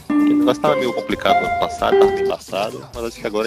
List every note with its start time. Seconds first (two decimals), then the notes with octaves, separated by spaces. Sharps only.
0.10 D4
0.67 C5
1.29 F5
1.92 G4